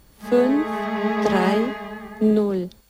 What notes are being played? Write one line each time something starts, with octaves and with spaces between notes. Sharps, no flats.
G#3 A3 G#4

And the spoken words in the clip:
fünf drei null